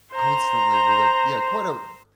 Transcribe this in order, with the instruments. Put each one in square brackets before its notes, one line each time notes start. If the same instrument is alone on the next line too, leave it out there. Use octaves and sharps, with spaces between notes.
[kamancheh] C5 A#5